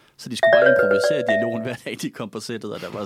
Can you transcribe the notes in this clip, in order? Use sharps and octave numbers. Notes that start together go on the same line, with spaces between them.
E5
D5
B4
C#5
B4
B4
D5
E5